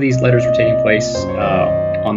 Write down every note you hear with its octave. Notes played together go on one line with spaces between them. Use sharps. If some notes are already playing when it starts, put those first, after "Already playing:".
C2 D#5
D#5
D5
A#2
D#5
C2 D5
A#2
F#2 C5
C#5
D#3 D5
D#5
F#2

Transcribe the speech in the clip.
these letters were taking place uh, on